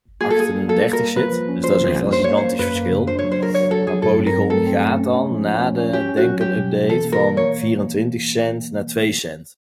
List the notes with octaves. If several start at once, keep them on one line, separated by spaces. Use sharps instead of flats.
A#3 G#4
A4
A#3 G#4
G3
A#3 A4
G3
A#4
A#3
F3 B4
F3
C#4
F3 C5
F3
C#4
A#3 C5
A#3 C#5
C5
A#3
F#2 B4
A#3
C#3
D4 C5
C#5
F#3
C5
F#3 A#4
F#3 C#5
F#3 A4
F#3 G#4
G2 A4
C4
A#4
C4
A3 A4
C4
A3
C#4
C#4
F3
F3
C#4
C#4
C#4 G4
C#4
F#4
F#3
F#3 G4
B2
B2
E3 A4
A#3
A#4
A#3
A#3 C#5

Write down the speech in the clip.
38 zit. Dus dat is echt ja, een gigantisch verschil. Maar Polygon gaat dan na de Denken-update van 24 cent naar 2 cent.